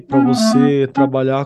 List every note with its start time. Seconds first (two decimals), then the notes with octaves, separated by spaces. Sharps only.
0.12 C#4
0.25 B3
0.37 A3
0.52 B3
0.97 C#4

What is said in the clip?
para você trabalhar